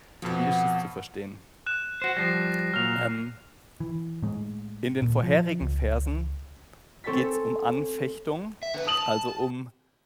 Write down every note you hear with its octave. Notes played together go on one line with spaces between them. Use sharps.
F2 B2 F3 B3 F#4
F#6 E7
F#4 C5
F3 G3 A#6 C7
A#2 F#3 F6 F7
E3
A2 G#3
D#1 C2 A#2
F3
C#2
C4 A4 C#5 G#5 A6 B6
E5
D3 B4
A5 D#6 F7 F#7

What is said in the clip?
Wie ist das zu verstehen? Ähm, in den vorherigen Versen geht es um Anfechtung, also um,